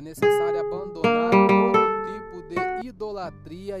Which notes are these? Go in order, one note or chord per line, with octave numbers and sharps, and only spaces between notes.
G#4
A#3
G3
G3
A4
F#4